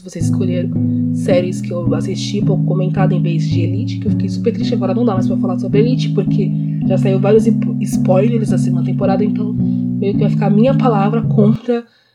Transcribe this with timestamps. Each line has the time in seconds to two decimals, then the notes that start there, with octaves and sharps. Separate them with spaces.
0.20 A2 E3 B3
0.75 A2 E3 B3
1.30 B2 G#3 C#4
1.86 B2 G#3 C#4
2.41 D#3 G#3 C#4
2.96 D#3 G#3 C#4
3.51 A2 F#3 C#4
4.07 A2 F#3 C#4
4.61 B2 G#3 B3
5.17 B2 G#3 B3
5.72 D#3 G#3 C#4
6.26 D#3 G#3 C#4
6.82 C#3 G#3 B3
7.37 C#3 G#3 B3
7.93 C#3 G#3 B3
8.48 C#3 G#3 B3
9.02 B2 F#3 B3
9.58 B2 F#3 B3
10.13 D#3 A3 C#4
10.68 D#3 A3 C#4
11.23 C#3 E3 G#3